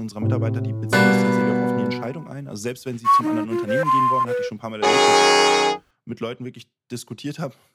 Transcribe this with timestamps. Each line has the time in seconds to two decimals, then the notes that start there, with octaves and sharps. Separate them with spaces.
0.22 A2 C3
0.93 B2 G3 A#3 B3 D4 B5 F#6
3.06 C#6
3.23 D#4
3.50 F4
3.67 C5
3.85 C6
4.27 B4
4.83 F#2 D#3 F#3 G#4